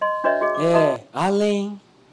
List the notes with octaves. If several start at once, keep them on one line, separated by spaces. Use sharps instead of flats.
D#5 C6
D4 F#4 B4 C#5 D#5 E5
F#4 G#4 D#5
D6
F#4 B4 D#5 E5 A5 D#6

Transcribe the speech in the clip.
É, além